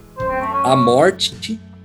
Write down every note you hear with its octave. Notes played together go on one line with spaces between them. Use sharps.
C5
C4
A3
C#4
C#4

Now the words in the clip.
à morte,